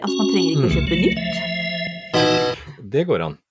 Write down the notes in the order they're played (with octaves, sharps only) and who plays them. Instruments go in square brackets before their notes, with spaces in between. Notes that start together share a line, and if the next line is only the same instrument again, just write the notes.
[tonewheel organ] C#4 F#4
C2 C#3 A3
F#3 A3
F3 E5
[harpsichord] B2 E4 [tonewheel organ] E3 D#4 F#4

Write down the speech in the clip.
Altså man trenger ikke å Mm. kjøpe nytt. Det går an.